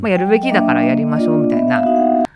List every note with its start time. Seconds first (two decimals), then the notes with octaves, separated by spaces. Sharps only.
0.15 F#3 G5
0.43 D#5
0.49 A#3 D4 E5
0.83 A#3 D#5
1.12 D#5
1.16 D4 F4 D5
1.51 B3 E5
1.68 F5
1.73 E5
1.85 D#4 F#4 F5
1.96 F#5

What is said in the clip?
まあ、やるべきだからやりましょうみたいな。